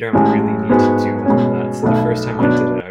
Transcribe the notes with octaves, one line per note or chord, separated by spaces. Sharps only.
A1 A2 G#3
G#2 G#3 B3 F#4
B2 G#3 C#4
B1 B2 A3
B2 F#3 B3 D4